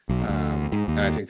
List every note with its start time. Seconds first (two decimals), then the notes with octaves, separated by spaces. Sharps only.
0.09 B1
0.29 D2
0.72 G#2
0.88 D#2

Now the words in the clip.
Um, and I think